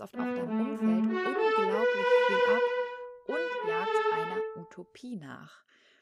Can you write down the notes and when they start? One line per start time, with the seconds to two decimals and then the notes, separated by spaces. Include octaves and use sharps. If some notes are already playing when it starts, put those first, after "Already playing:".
0.15 B3
0.46 A3
0.78 A3
1.10 F#4
1.41 A4
1.73 B4
3.30 B4
3.62 A4